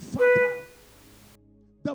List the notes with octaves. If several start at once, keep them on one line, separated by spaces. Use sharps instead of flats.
B4